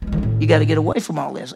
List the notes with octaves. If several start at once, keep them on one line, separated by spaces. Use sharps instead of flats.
B3
G#3
D#3
C#4
A2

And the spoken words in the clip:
You got to get away from all this.